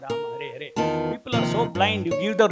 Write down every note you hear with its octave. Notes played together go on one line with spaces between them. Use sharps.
A#4
E2 D#3 B3 F4 A5
D#2 G#2 C3 D#3 F3
G2
C#5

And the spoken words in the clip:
ram hare hare people are so blind you give the